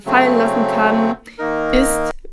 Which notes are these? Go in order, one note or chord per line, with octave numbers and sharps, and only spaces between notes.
C#3 F#3 A3 C4
D#3 A#3 D#4 A#4